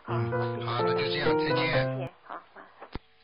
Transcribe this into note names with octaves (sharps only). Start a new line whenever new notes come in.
A#2
A#2 B4
A#2
F3 A4
F3
D#3 A#4
C3 B4
C3 C5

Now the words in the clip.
嗯，好好谢谢。好，那就这样，再见。谢谢，好，拜。